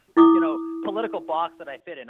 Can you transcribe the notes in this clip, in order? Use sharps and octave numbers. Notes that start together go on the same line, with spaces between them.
E4 D6 D#6